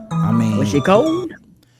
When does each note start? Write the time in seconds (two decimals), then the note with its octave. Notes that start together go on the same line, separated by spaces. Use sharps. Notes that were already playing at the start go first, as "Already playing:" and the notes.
Already playing: A3
0.11 E3 D#6
0.32 G3
0.52 G3
0.74 C3 D6
0.84 D6
0.95 C3 D6
1.06 C#6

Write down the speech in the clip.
I mean, was she cold?